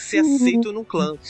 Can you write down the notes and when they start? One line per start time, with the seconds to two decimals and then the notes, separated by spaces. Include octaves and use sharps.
0.14 D#4
0.27 C#4
0.39 B3
0.52 A#3
0.97 F#3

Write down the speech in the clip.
ser aceito no clã.